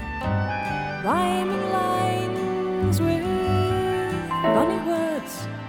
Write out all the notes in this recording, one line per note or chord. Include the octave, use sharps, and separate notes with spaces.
C4 D#4
G#5
A2 C5
C6
A3 E4 C#5 E5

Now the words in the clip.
rhyming lines with funny words.